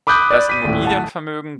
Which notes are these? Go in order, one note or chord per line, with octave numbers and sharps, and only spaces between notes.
B5 D6 D#6 F#6 G6
D5
B6 D#7
D#1 A2
F#5 A5